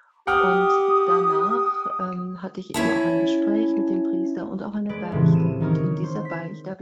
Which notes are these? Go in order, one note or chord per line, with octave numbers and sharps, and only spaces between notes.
G4 F#5 G5 D#6 F6
C#4 E4 A5
G#3 B4 D5 D7
C2 A2 C#3 E3 F3
D#7 E7
D#3 D#4 A#4 C#5
C5
B6